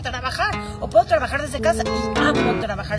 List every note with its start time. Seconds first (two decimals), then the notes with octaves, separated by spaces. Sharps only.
0.53 G#3
1.59 A3
1.85 G#4 C5
2.16 F2 B2 D4
2.35 A#2 E3 F#3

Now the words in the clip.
trabajar. O puedo trabajar desde casa. Y amo trabajar